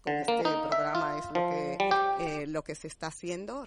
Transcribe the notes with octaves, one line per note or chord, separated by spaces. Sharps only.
D3
A#3
D#4
E5
F4
F3
G3
G4